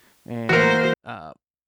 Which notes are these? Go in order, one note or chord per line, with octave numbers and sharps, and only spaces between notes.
E3 A#3 F#4 A#4 C5